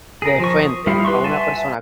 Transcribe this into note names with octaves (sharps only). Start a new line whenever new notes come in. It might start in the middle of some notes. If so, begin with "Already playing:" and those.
G#4 A#4
F3 C#6
D#6
G3 E4 F4 F5
B4 C6 C#6
E5 F#5 G#5 A5